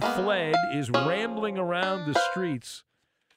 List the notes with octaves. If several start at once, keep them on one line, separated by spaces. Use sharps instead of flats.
G#3 A#3 B3
F5
F3 C#4 G#4 C#5
D4
B4 C5 F5